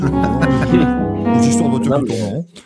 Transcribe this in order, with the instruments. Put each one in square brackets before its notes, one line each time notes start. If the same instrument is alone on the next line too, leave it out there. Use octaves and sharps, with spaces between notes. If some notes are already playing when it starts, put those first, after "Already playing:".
Already playing: [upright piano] C#2 C#3 F#3
[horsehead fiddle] C#4
C4
B3
[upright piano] G2 E3 G#3
[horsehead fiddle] A#3
A#3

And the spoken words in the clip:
Moi, je- aux histoires de voitures Non, mais-.